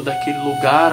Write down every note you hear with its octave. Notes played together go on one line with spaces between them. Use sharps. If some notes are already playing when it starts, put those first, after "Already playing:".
F#5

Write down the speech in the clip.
daquele lugar,